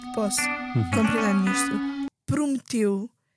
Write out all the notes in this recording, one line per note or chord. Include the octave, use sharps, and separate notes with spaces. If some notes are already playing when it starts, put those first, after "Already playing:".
Already playing: B3
D4
A3 C#4
D4
B3 C#4
B3 C#4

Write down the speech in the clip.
de posse uhum. como Primeiro-Ministro, prometeu